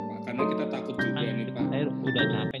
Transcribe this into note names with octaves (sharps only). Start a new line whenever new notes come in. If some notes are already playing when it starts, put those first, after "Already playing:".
Already playing: A2 G3 A#3 D4 A5
F#3 A3 D#4 C6 D#6
C3 G3 D4 G6 A#6
C3 D#3 G3 C4
A6
C3 D#3 F#3 A3 G6 A#6